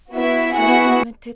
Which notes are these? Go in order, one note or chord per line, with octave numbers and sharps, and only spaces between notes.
B3 E4 F#4 E5
B3 E4 F#4 G#4 F#5